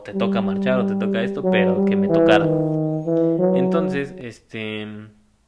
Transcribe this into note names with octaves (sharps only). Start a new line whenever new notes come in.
G3
F#3
G3
E3
D#3
E3
F#3